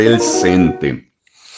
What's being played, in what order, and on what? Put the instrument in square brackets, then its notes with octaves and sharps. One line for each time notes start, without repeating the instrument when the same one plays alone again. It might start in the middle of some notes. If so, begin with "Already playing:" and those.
[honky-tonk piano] D4
F4
A#4
D#4
F#4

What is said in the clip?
el CENTE.